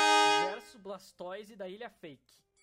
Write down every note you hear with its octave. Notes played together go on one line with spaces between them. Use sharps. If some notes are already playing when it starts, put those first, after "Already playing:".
Already playing: D#4 G#4